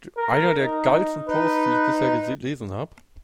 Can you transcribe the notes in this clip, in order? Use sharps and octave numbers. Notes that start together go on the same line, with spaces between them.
A#4
D#4
D#4 B4